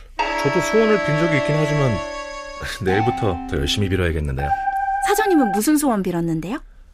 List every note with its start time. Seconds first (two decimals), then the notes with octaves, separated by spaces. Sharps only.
0.19 D4 E4 G#4 C#5 A5 A#5
2.87 C4 G4 F#5 G#5 A5
4.39 G5